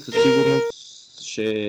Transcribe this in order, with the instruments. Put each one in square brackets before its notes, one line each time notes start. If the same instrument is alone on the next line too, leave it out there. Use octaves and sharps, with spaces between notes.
[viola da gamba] A#4